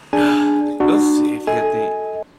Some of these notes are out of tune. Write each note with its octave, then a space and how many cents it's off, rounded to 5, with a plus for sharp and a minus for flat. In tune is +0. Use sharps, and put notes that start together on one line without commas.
D4 +0 G#4 +0 G#5 +0
D4 +30 F#4 +0
A4 +0 D#5 +35 G#5 +0